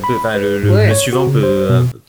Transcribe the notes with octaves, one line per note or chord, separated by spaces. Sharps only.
B5
B4
G#2
C#5
F#4
C#3
C5
B2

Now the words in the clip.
peu enfin le, le, Ouais. le suivant peut un